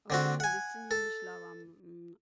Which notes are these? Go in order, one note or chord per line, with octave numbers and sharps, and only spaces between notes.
D3 C4 F#4
F#5 G#5
A4